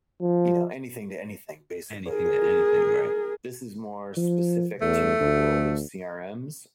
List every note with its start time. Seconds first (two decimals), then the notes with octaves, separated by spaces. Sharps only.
0.21 F3
2.11 G#4 A#4
4.17 F3
4.81 E2 A3
5.20 D2